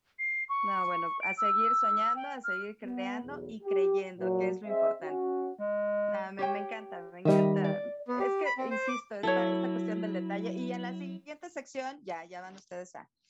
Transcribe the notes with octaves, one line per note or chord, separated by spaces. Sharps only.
C7
C#6
D7
E6
G5
F6
B3
B1 E2
G4
A#2 F#3
C4 G#4 D#5 E5
C#4 F#4
G#3
G4 C#5 G5
D#3 G3 D#5 E5
D5
B3
G4
B5
C4
C5
D6
F#3 E4 A4 C#5